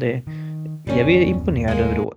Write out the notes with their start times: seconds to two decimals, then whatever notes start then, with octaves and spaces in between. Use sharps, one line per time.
0.27 D#3
0.87 F#1 C#3 G3 A#3 C#4
1.04 F#1 D2 E3
1.27 F#1 D#2 B3
1.68 F1 D#2 F#3 G#3 A#3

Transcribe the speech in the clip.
Det, är imponerad över då,